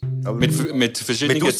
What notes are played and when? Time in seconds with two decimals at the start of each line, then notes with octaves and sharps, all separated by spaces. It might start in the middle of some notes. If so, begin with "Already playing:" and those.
0.03 C3
0.41 D#3 G3